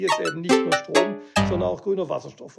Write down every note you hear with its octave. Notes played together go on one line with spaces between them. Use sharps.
D#5 A5 A#5 C#6 B6
E6 F#6
C4 G4 A4
D5 G5 E6 F#6 A#6
D4 G#4 C#5 E5 A#5
A1 G2 G3 D#5 G#5 E7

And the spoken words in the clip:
jetzt eben nicht nur Strom, sondern auch grüner Wasserstoff.